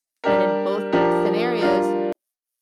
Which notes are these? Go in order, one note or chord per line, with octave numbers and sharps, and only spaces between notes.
G3 D4 G4 A#4
F3 D4 G4 A#4
G3 D4 F4 A#4